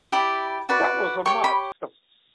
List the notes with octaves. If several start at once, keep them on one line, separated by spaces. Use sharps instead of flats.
E4 G4 D5 B5
F#4 B4 D5
G4 C#5 C#6
B5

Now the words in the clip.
That was a must. The,